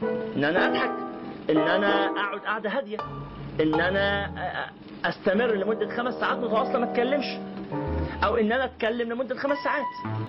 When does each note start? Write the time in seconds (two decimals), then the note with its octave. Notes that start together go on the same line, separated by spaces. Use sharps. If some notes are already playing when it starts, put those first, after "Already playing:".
0.02 A3 B4
0.56 B3 E4 G#4 A4 D#5 G5
0.74 G4
1.56 D#4 G4 G#4 D#5 E5
1.70 D#5
1.87 D#4 E4 G4 A4 B4
2.99 G1 C#2 C#3 D5
3.73 E2 D3 F#3 A#4 G#5
5.33 D#2 G3
6.27 G3
6.56 E5 F#5 B6
7.72 D3 G#4 C5 A5 A#5
7.87 D#2 C4 E4
9.49 B5
10.05 A2